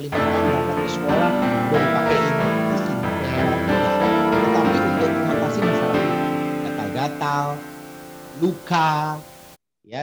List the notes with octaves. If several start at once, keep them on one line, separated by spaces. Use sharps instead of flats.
F2 C3 E3 A3 D4
D3 F3 A3
D3 F3 A#3
E2 C3 G3 D4 F4
A#2 G3 C4
E3 A#3 E4 G4
E3 A3 E4 A#4
A2 E3 G3
G3 D4 F4
F2 C3 E3 G3
F2 E3 G3 C4
G3 D4 A4 C5
E3 G3 A#3 E4 A4
A2 G3 A#3 F4 A#4
G2 D3 F3 C4 F4
E3 A#3 E4 G4
A#2 A3 D4
C3 F3 A3 D4
D3 F3 C4 G4 C5